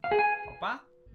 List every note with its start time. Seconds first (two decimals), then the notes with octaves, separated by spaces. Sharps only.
0.04 F5
0.11 G#4
0.19 G#5